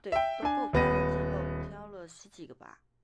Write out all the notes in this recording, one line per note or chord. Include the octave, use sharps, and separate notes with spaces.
E5 G5
D4 G#5
D#1 B3 A#6 D#7